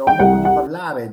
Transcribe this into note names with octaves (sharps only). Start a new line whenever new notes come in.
G5
C2 F#5
F#5